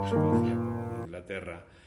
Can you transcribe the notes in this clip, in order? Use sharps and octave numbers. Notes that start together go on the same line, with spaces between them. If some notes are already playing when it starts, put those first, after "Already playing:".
Already playing: G2
D#3 A#3
A#2